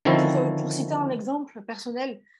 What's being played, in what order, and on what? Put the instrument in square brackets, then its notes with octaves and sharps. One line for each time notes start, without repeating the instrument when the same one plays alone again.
[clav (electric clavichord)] D3 D#3 F3 C4 C#4 E4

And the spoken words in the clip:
pour, pour citer un exemple personnel,